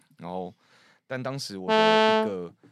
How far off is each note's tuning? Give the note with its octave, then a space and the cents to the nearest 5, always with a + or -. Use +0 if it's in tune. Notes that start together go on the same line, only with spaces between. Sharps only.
A3 -10